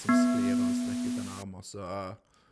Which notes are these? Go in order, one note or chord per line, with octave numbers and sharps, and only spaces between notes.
B3